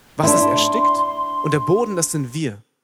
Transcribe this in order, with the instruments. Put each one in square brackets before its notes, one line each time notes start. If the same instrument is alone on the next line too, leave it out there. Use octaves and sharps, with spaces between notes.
[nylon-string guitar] D4 E4 [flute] C6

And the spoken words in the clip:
was es erstickt und der Boden, das sind wir.